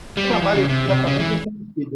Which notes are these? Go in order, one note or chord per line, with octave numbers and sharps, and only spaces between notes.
G3
F3
E3
C#3
C3
C3
C#3
E3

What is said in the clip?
trabalho exatamente no sentido.